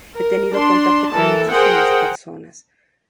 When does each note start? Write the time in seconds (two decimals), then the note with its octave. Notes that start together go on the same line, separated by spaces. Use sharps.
0.16 A#4
0.55 D4 C6
1.11 E3 A4 A#4 A5
1.52 G#4 A#4 C5 F#5 G5